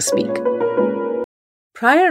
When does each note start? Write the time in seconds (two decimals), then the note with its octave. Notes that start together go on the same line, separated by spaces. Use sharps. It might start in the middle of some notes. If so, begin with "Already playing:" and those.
0.07 C#5
0.12 A#2 G#3 C#4 B4
0.29 C#5
0.45 B4
0.60 A#4
0.77 A#2 G#3 C#4 B4